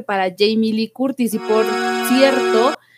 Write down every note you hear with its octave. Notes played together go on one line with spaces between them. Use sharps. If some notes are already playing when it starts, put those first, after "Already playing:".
A#3 F#4 F#5 E6 G#6 D#7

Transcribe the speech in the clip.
para Jamie Lee Curtis, y por cierto,